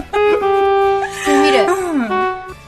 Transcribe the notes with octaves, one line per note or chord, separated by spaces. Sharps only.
G#4
G4
G4
F#4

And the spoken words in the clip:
してみる。うん。